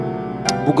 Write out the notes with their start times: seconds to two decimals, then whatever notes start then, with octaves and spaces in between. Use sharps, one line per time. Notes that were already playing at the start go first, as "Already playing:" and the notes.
Already playing: A#2 F#3 A3 F#5
0.45 B2 G3 B3 F5 G5